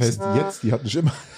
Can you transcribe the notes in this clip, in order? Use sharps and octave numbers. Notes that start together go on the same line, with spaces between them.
G3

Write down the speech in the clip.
Das heißt, jetzt, die hatten schon immer